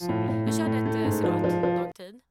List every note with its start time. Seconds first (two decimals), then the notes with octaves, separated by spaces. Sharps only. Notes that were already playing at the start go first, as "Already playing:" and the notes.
Already playing: F3
0.09 A2
0.28 A2
0.47 A3
0.66 A2
0.86 A3
1.05 G#2
1.24 F3
1.44 F3
1.63 F3